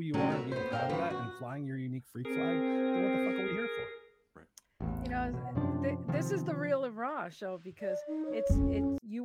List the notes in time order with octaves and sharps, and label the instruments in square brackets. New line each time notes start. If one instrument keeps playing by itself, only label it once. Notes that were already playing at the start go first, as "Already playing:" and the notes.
[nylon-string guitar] C3 F#3 G#3 C4 C#4 D#4
F#4 A#4 B4 E5
B3 C5
A#4 C5 D#5 F5 G5
F#2 E3 F4 B4
F#4
[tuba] C4 [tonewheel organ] G#4 A#4
[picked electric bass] A1 E2
B2
F#2 C3 F3 D4
C3 D#3 F3
[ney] D5
D#4
C#5
[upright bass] F2 [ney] C#4
[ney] C#4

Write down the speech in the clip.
you are and being proud of that and flying your unique freak flag, then what the fuck are we here for? Right. You know uh, th- this is the real and raw show because it's it's you